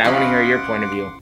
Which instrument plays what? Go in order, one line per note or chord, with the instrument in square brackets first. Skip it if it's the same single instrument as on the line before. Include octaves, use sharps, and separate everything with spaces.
[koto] C#4 E4 D#5 [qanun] F5 B5 [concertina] F#5 C6 D6